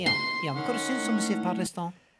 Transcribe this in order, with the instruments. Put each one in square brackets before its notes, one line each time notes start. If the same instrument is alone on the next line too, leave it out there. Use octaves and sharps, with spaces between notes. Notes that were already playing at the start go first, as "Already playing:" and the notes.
[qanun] C6
[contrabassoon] D#3 [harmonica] C#4 F#5
[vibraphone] G#3 A3 E4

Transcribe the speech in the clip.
Ja, ja men hva du syns om det, Siv Perlestad?